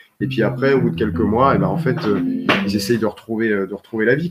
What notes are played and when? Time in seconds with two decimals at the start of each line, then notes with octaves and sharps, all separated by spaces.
0.20 C3
0.39 F4
0.58 B3
0.77 E3
0.96 F2
1.14 B3
1.33 F3
1.52 D3
1.70 E3
1.90 F4
2.08 C4
2.27 A3
2.46 G3
2.64 B4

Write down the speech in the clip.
Et puis après, au bout de quelques mois, et ben, en fait, ils essayent de retrouver, euh, de retrouver la vie.